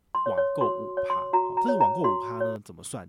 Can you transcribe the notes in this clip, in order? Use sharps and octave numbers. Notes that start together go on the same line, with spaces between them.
C6
C#5
C#5
F#4 C6
C#5
C6
F#4 A#5
A#5
C#5
A#5
F#4 C6
C#5